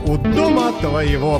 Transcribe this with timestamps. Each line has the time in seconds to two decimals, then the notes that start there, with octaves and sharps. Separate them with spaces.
0.24 A3
0.36 G4
0.48 D#4
0.59 E4